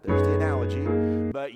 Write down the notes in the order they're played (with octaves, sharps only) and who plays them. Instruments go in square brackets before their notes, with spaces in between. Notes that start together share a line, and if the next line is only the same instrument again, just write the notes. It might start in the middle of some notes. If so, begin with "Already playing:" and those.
[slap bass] F#2 [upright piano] G#3 B3 D#4 G#4 C#5
[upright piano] A#3 D#4 G#4